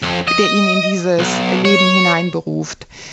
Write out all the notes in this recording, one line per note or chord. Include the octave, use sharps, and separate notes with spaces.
F2
D#5
B1
C#5